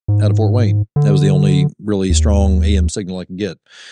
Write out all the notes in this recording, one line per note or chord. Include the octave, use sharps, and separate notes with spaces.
G#2
D3
D#2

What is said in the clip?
out of Fort Wayne. That was the only really strong AM signal I could get.